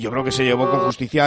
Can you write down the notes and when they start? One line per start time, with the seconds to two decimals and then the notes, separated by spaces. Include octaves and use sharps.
0.18 G4
0.61 F#3